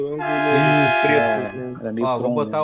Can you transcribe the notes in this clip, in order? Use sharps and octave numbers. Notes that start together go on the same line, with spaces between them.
F4 G4 E5 G#5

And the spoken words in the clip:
anguloso, Isso, preto. É, né? era meio Ó, vou Tron, botar né?